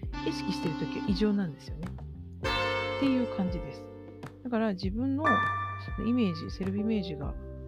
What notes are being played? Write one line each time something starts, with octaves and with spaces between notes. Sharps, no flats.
C#3 C4 D4 A5
A#3 A4 C5
D6 A6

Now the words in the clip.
意識してるときは異常なんですよね。っていう感じです。だから自分のイメージ、セルフイメージが、